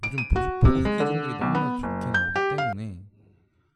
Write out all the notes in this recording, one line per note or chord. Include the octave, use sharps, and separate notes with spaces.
D7
D#7
F#4
C3
G#3
D3
B1
B3
F#1
G6
G4
F5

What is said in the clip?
요즘 보급 기종들이 너무나 좋게 나오기 때문에